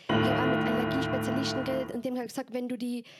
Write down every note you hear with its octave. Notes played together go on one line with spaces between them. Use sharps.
G1 D#2 A2 F#7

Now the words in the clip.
ich habe auch mit Allergiespezialisten geredet und dem habe gesagt, wenn du die,